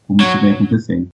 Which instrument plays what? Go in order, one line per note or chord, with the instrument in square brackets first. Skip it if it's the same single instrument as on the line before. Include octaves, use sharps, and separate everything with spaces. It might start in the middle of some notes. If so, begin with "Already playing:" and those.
[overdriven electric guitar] F#3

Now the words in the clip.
como isso vem acontecendo.